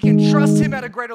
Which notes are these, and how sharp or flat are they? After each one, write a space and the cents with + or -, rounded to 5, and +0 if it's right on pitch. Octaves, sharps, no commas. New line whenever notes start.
D#3 +0 G#3 +0